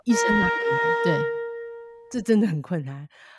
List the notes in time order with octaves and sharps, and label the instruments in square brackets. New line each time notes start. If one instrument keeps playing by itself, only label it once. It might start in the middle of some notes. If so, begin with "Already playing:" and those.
[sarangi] A#4
A#4